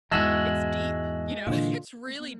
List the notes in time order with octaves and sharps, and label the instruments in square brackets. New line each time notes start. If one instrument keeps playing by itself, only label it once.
[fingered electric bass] E2 G#2 E3 [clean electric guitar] G#3 F#4 [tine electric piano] E5 A5 E6
[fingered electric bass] A#2 D3 E3 [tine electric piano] F4